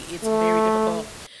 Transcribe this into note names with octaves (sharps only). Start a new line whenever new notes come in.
A3